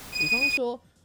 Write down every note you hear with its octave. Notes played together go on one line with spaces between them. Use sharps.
D#7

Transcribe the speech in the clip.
比方说。